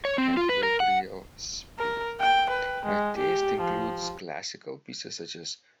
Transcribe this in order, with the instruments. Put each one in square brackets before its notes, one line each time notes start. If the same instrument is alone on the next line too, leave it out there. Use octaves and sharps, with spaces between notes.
[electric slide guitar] C#5
C4
F4
B4
A#4
F#5
[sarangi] A#4
G5
B4
G#3
G4
F3